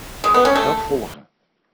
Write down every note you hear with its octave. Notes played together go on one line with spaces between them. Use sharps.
G#3
B3
C#4
A3